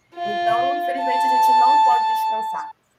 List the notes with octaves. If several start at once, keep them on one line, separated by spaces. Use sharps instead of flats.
F4
A5